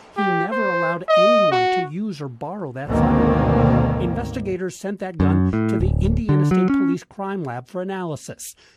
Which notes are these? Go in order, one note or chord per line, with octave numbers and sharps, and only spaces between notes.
G4
C5
D#5
F#4
G#1 D2 B2 D#3 A#3 C4
F#2
A2
D1
D3
F#3
C#4